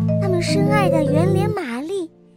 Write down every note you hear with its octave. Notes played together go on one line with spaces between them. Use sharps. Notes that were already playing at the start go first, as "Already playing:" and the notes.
Already playing: A2 E3 A3
D#5
E5
D#3 F#3 B3 D#4 D#5
C#5
C5
C#5
G#2 D#3 F#3 B4
F4